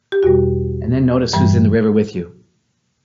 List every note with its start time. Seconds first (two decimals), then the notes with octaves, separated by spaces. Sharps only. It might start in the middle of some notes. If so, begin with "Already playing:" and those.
0.12 G4
0.23 E2 B2 G3 F#4
1.33 G2 E3 G3